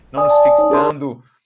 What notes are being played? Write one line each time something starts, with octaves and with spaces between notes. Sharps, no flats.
D5 G#5 D#6
A5
D#4 C#5
D4 G#4 A#4 A#5 C6